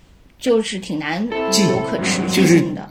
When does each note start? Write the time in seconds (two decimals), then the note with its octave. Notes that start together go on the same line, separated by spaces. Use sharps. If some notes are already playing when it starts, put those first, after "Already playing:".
1.32 C4 E4 A4
1.99 F2 G#2 F#3 G3 C4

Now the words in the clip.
就是挺难有可持续性的。